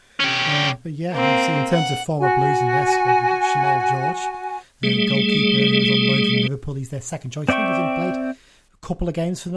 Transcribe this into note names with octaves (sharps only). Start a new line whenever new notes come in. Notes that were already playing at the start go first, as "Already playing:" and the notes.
C#4 G4
A#3 C4
F#5
F#4 G#5
G3 A3 G#4
C4 D5 E5 G5 C#6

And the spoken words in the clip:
uh, but yeah, I'm seeing in terms of former Blues in their squad, you've got Shamal George, uh, goalkeeper who was on loan from Liverpool. He's their second choice. I think he's only played a couple of games for them.